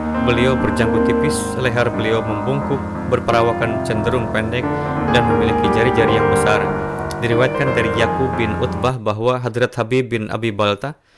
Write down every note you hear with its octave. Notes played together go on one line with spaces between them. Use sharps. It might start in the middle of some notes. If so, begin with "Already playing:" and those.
Already playing: D#2 D#4
C4
D#2
C4
G3 D4
C4
A#3
D#3 C4
G#1
G#1
D#4
G3 D4
G#2
F2
F2
G3 F4
C3
F1
F1
D3 D4
C4
D#2
G#4
G#1 A#4
G#4
G3 G4
G4
D3 A#4
C5
A#4
G2
G1
G1
D#3 D5
C5
F2 C5
A#4
A#4
F2 G#4
F2
G3